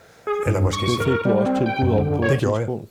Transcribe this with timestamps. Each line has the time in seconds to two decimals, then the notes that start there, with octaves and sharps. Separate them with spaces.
0.27 G#4
0.46 G2
0.73 C#6
1.00 A#4
1.25 G3
1.46 C4
1.66 G5
1.82 F#2
1.98 D3
2.22 C#5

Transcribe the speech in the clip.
Eller måske det fik du også tilbud om på det et gjorde tidspunkt.